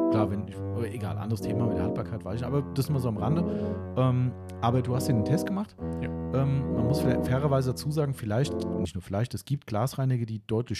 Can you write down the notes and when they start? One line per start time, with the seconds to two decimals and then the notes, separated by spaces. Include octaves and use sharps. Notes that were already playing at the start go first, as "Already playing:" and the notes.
Already playing: G3 B3 E4
0.22 F#2
0.51 G2
0.95 G#2
1.40 G2 C#3 F#3 A#3 D#4
1.69 F2
1.98 F2
2.27 E2
2.57 F2
2.85 F2
3.15 F2 A2 E3 G#3
3.59 F#2
4.02 F#2
4.91 D#3 G3 B3 D#4
5.79 E2
6.67 D3 F#3 B3 D#4
8.42 F2 A2 F3 A3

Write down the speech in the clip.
klar, wenn ich, egal, anderes Thema mit der Haltbarkeit weiß ich nicht, aber das mal so am Rande. Ähm, aber du hast den Test gemacht. Ja. Ähm, man muss fairerweise dazu sagen, vielleicht, nicht nur vielleicht, es gibt Glasreiniger, die deutlich